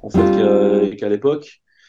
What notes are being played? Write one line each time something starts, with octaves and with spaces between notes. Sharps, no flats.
G3 C4 D4 F4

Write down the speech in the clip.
en fait qu'à l'époque.